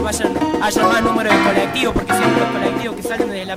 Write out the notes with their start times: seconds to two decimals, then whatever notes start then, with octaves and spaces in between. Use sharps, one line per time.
0.41 D#4
0.79 E4 F#4 C#5
1.29 C2 G2 E4 G5 A#6 C7
1.45 B1
2.09 G#2 F#4 F6 G#6
2.23 C3 A#3 E4 F4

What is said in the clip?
lo vayan, haya más número de colectivos, porque siempre los colectivos que salen de la